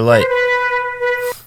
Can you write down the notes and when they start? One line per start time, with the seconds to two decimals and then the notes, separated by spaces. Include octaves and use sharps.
0.10 B4
0.19 C5
0.28 B4
1.00 B4